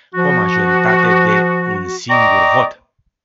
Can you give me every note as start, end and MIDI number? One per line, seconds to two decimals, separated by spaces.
0.15 1.97 53
0.15 1.97 66
2.10 2.66 74
2.10 2.66 75
2.10 2.66 79
2.10 2.66 82
2.10 2.66 85
2.10 2.66 86